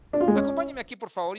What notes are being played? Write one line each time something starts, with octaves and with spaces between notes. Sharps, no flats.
D4
F4
G#3
C#4